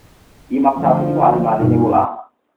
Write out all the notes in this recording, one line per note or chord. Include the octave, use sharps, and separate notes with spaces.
D3 F3 A3
G2 B2 D#4 F6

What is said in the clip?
Imam Syafi'i itu alim alim ulama.